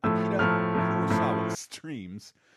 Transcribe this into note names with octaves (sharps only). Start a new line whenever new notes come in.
A2 F3 A3 E6
A2 F3 A3 F6
A2 F3 A3
A2 F3 A3